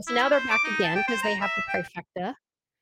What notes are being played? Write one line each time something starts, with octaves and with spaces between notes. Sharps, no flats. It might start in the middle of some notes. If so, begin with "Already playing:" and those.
E4
C5
D6
D#4
A5
G5
C5
A#5
E5
G5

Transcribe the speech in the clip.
So now they're back again because they have the trifecta.